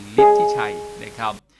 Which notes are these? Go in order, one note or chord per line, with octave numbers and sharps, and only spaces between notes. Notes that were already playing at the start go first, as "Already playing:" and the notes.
G#4